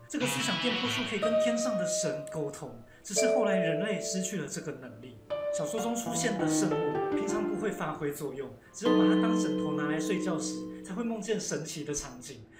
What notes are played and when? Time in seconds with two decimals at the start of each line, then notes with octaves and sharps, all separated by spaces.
0.21 C#3
0.40 E4
0.57 E3
0.71 F#3
0.85 A2
1.22 D#5
3.16 A4 D5 E5 D7
5.30 D5
5.78 F5
6.06 E3
6.39 D#3
6.71 A4
6.95 G4
7.12 D4
7.29 F4
8.85 F#3 D#4 A4 B4 C6 G7